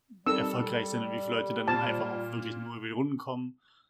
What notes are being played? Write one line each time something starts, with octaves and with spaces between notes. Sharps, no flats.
G3 C4 D#4 A4 A#4 E6
A#2 C5 A5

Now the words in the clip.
erfolgreich sind und wie viele Leute dann einfach auch wirklich nur über die Runden kommen